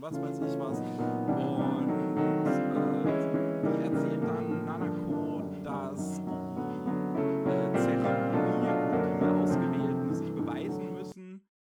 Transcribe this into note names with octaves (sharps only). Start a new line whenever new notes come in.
C#3 E3 A3 C#4 F4
C#3 E3 A3 C#4 F4
A#2 F#3 B3 D#4
A#2 F#3 B3 D#4
C3 E3 G3 B3 D4
C3 E3 G3 B3 D4
D#3 F#3 A3
D#3 F#3 A3
D3 G3 C4 F4
D3 G3 C4 F4
E3 G#3 C#4 E4
E3 G#3 C#4 E4
C#3 E3 G3 A#3 D#4
C#3 E3 G3 A#3 D#4
A2 F3 A#3
A2 F3 A#3
G2 D3 F3 A#3 D4
G2 D3 F3 A#3 D4
F#2 D3 G3
F#2 D3 G3
F#2 D#3 F#3
F#2 D#3 F#3
D3 F#3 B3
D3 F#3 B3
C#3 F#3 A3 C#4 E4
C#3 F#3 A3 C#4 E4
A#2 G3 C4 F4
A#2 G3 C4 F4
B2 F#3 A3 D4 F4
B2 F#3 A3 D4 F4
F#2 D3 F#3 A#3 D4
F#2 D3 F#3 A#3 D4
C3 F3 A3 C4
C3 F3 A3 C4
G2 E3 A3
G2 E3 A3
D3 F#3 A3